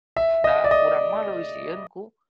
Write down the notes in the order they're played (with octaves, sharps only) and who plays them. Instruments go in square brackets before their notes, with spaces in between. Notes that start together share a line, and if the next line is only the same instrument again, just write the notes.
[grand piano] E5
D#5
D5
D#5